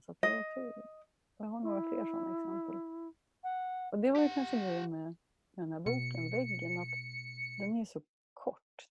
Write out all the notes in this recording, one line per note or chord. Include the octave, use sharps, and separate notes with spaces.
D#5
E4
F#5
G4 F#5
B2 C#7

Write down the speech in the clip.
Så att det var också, jag har några fler sådana exempel. och det var ju kanske grejen med, med den här boken, Väggen, att den är så kort.